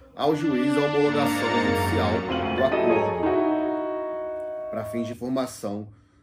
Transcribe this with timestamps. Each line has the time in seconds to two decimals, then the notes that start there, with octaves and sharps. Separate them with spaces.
0.17 D4
0.97 G#2 A#3 A#5 A6 C#7
1.57 F#2
2.28 F1 C4 F4 D#7 F#7
2.42 D2
2.58 A6
2.71 F#3 E4 G4 A4 D#5 D#7
2.88 G#4 A4 C#5 D#5 G#5 A#5
3.23 D#4 E4 F#4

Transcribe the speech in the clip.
ao juiz a homologação judicial do acordo para fins de formação